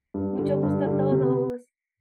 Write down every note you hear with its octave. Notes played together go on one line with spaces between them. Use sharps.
G2
D3 G3
G2
D3 G3
C3